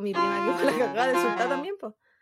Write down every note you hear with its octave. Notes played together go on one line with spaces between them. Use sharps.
C#3 F4
F3
F3
D#3
C#3
F3
F3 F4
G#3
F#3
F3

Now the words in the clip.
Mi prima que fue la cagada de asustada también, pues.